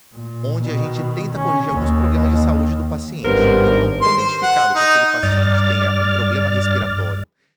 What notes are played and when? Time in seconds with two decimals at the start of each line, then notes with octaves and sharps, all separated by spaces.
0.13 A#2
0.62 B2 D#3
1.35 C#4
1.73 D#2 A#3
3.25 G#1 G2 C3 B3 A#4 C5
4.02 C6
4.18 C5
4.43 F#5
4.75 D#4
5.23 G2 D5 F6 A6